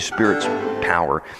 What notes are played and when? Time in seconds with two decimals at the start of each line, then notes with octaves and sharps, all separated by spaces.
0.11 G4 F#5 F6
0.24 D3
0.40 A1 G2 A3 B3 A5
0.59 G#2 A3 C4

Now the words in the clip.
Spirit's power